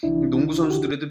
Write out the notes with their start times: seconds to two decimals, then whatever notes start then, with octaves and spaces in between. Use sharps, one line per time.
0.03 C2 C3 E3 D4 E4
0.63 F#4
0.70 F4 G4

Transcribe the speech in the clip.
농구 선수들에도